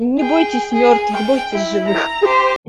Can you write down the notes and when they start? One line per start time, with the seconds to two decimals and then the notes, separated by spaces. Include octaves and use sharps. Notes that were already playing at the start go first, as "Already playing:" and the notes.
0.18 G#4 G5
0.72 G#4
1.14 G5
1.52 E4
1.86 A#5
2.23 G4 C5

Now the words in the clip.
Не бойтесь мертвых, бойтесь живых.